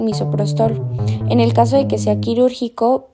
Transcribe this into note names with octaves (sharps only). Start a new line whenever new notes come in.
D3
C3
B2
G#2
A2
A2
G#2